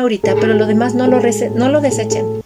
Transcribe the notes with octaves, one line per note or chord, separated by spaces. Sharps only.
A2 A4
G#4
F#4
G#4
G#3
G#3 A4
A2
A2 A4
A4